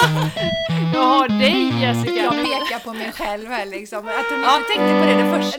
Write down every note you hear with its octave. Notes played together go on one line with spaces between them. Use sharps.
D#3
E5
E3
D#4
G#3
C4
A#2
F4
D4
C6
A#4
G3 B3 D4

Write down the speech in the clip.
jag har dig Jessica! Jag pekar på mig själv här liksom, att hon Ja. inte tänkte på det det första.